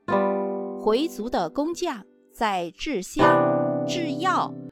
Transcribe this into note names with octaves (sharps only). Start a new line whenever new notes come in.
G3 B3 F4
C3 E3 B3 D4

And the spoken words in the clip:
回族的工匠在制香、制药、